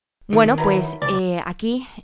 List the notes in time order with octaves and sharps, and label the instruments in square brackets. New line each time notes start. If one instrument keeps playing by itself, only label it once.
[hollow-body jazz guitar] D#3
[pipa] F#3 B3 E4
[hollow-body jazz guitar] C#2 [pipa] D5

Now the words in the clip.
Bueno, pues eh, aquí